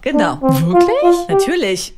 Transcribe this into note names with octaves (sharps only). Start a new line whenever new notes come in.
D4
C4
F4
F4
G4